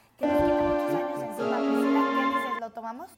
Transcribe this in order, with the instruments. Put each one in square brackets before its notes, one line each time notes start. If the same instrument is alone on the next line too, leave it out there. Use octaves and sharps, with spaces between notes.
[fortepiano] D4 [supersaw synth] F4 G5 [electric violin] D5
[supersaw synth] A#3 C#4 F6 [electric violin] G#4 E5
[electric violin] C6 A6